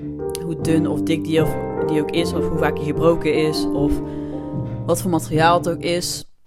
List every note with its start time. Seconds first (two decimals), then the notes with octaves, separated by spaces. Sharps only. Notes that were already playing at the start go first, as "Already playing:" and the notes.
Already playing: D2 D3
0.19 G4 A#4
0.59 G2 D3 G4 A#4
1.37 C2 C3 D#3 A4 C5
1.70 A4
1.77 G4 A#4
2.16 F2 D#3 F4 A4
2.35 F4 A4
2.55 G4 A#4
2.95 C2 C3 D#3 D#4 G4
3.35 F4
3.44 G4
3.54 D4 F4
3.74 D2 D3 D#4 G4
3.93 D4 F4
4.13 D4
4.33 C4 D#4
4.53 C2 A#2
5.32 D2 C3 D#3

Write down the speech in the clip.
hoe dun of dik die, of, die ook is, of hoe vaak je gebroken is, of wat voor materiaal het ook is.